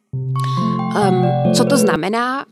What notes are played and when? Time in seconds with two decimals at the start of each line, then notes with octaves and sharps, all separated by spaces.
0.13 C3
0.36 C#6
0.57 F3 A3 C6
0.79 G5
1.01 C3 F#5
1.23 D5
1.45 F3 A3 C#5
1.67 B4